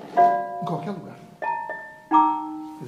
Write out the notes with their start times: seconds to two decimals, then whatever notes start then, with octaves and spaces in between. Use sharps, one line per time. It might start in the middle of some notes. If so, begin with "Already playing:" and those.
0.17 F#4 C5 D5 F5 B5
1.42 D#5 A5 A#5
1.69 D#5
2.11 D#4 G5 A#5 D6 E6